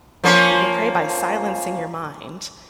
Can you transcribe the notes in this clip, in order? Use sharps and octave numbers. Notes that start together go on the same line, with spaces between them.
F3 A#3 C#4